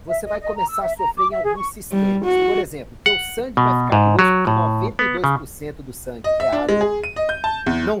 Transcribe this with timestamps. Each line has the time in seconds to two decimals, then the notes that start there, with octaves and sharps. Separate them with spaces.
0.08 E5
0.26 D#5
0.42 D#5
0.57 A#5
0.69 E6
0.81 E5
0.98 A#5
1.17 D6
1.31 E5
1.44 G#4
1.57 C#6
1.92 G3
2.25 F#4
3.06 F#5
3.57 B2
3.92 G#2
4.19 F#3
4.47 A2
4.99 B3
5.24 C#3
6.24 D#5
6.40 E5
6.53 D4
6.69 G#3
6.81 G#4
7.04 D#7
7.16 D#5
7.29 G6
7.44 A5
7.66 E2